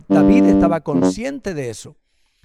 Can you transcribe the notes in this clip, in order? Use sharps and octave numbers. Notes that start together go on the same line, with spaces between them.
G2
F2
F#2